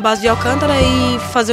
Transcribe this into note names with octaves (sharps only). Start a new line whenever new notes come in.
G5
F#2 D3 D5 E5 B5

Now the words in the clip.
base de Alcântara e fazer